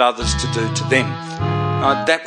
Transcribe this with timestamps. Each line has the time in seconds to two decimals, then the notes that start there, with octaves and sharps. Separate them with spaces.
0.21 C#2 E3 G3 G#3
0.43 A2 C#3 B3
1.39 G#2 D3 F#3 F4 G#4
1.83 A#2 G#3 D#4 D#5 G#5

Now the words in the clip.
others to do to them. Right? That